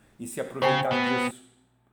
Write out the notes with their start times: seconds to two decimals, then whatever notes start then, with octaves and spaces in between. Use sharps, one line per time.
0.62 C#3 C5 G5 G#5
0.91 B2 B3